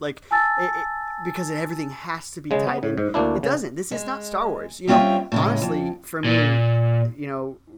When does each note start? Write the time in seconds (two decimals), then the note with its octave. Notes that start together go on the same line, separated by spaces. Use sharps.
0.31 G#5 A5 E6 A6
2.51 C#3 G#3
2.67 B3
2.83 A2
2.98 G#2
3.14 D2 A#3 D4 E4
3.43 C#3
3.91 G#3
4.87 G3 C4 C#4 F4 E5 G5
5.32 A2 C#3 G#3
5.62 F2
6.25 A#2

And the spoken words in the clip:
Like it, it because everything has to be tied in. It doesn't. This is not star wars. You know honestly for me you know,